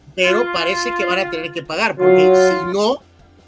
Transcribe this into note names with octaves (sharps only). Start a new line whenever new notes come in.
F4
F#3 F4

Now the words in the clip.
Pero, parece que van a tener que pagar, porque si no,